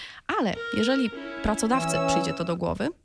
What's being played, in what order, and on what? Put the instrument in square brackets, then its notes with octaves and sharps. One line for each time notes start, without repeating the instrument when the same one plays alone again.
[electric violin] A#4
C#4 E4
[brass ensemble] E3 C#4 [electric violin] E6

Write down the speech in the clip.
Ale jeżeli pracodawcy przyjdzie to do głowy,